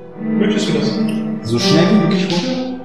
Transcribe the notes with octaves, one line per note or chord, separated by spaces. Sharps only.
D#3 G3 A3
F#3 G#3 G4 D5